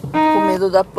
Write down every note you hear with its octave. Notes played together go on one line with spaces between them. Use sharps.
D#4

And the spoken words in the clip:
com medo da,